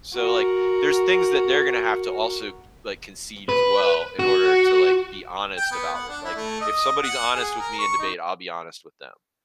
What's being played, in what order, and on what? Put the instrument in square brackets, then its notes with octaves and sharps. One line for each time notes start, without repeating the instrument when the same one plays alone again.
[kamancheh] F#4 A#4
[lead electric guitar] B4
F#4
[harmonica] G5
B3
F#5
D4
E4
A3
D#5
F#5
G#4
A#4
C#6
D#4